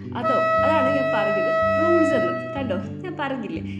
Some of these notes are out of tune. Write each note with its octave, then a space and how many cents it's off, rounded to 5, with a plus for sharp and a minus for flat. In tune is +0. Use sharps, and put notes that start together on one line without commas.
E5 -30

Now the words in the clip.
അതോ അതാണ് ഞാൻ പറഞ്ഞത്. റൂൾസ് എന്ന്. കണ്ടോ? ഞാൻ പറഞ്ഞില്ലേ?